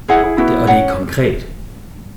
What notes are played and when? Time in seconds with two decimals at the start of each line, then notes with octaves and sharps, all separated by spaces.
0.08 E4 G#4 C#5 F#5
0.23 E4 G#4
0.37 B3 E4 F#4
0.67 C#4 C#5 F#5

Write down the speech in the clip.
det, og det er konkret.